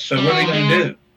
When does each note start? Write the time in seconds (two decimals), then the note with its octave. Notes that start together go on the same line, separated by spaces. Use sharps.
0.18 G3
0.29 F#4
0.41 F3
0.53 G#3